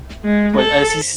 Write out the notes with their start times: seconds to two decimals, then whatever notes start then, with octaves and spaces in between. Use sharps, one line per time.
0.25 G#3
0.56 A4